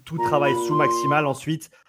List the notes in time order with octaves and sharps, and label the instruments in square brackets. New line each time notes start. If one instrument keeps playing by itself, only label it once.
[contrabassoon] A#2 [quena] A#5
[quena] B5
C6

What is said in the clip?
tout, travail sous maximal ensuite